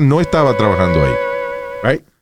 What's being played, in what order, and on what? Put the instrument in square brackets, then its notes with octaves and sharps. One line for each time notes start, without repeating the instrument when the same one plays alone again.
[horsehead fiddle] B4 C#5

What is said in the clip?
no estaba trabajando ahí. Right?